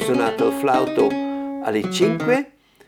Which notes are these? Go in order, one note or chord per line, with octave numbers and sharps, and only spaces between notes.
A3
C#4
A3
C#4
D#4
D#4
C#4
C#4
F#3
E3
D#3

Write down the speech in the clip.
suonato il flauto alle 5